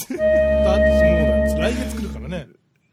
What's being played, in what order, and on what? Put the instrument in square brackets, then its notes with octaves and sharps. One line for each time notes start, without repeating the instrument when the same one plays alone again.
[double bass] C#2 A3 [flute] D#5